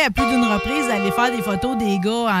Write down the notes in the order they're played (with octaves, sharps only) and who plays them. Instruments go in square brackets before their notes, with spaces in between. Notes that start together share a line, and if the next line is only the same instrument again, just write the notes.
[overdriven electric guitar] G4 [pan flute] A#4 [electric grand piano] F5 C#6 F6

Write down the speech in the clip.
à plus d'une reprise d'aller faire des photos des gars